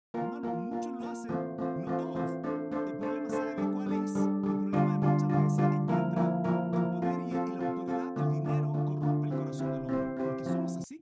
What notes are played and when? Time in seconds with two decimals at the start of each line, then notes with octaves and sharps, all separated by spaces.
0.14 A#3 F4 A#4
0.43 A#3 F4 A#4
0.72 A#3 F4 A#4
1.00 A#3 F4 A#4
1.29 E3 A3 C4 F4 C5
1.58 E3 A3 C4 F4 C5
1.87 E3 A3 C4 F4 C5
2.15 E3 A3 C4 F4 C5
2.44 A3 D4 A4 C5
2.72 A3 D4 A4 C5
3.01 A3 D4 A4 C5
3.29 A3 D4 A4 C5
3.58 G3 D4 A4
3.86 G3 D4 A4
4.15 G3 D4 A4
4.43 G3 D4 A4
4.73 D3 G3 D4 F4
5.02 D3 G3 D4 F4
5.30 D3 G3 D4 F4
5.58 D3 G3 D4 F4
5.88 F3 A#3 E4 A#4
6.16 F3 A#3 E4 A#4
6.44 F3 A#3 E4 A#4
6.73 F3 A#3 E4 A#4
7.02 C4 F4 A4
7.31 C4 F4 A4
7.59 C4 F4 A4
7.88 C4 F4 A4
8.16 D3 A3 D4 F4
8.44 D3 A3 D4 F4
8.74 D3 A3 D4 F4
9.02 D3 A3 D4 F4
9.30 C4 E4 G4 C5
9.59 C4 E4 G4 C5
9.89 C4 E4 G4 C5
10.17 C4 E4 G4 C5
10.46 F3 C4 E4